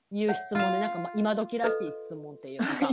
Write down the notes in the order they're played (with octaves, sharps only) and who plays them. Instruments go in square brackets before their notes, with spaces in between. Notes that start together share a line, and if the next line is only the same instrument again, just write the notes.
[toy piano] C#5 E5 F#5
[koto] F4 F5
[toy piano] A4 B4 D#5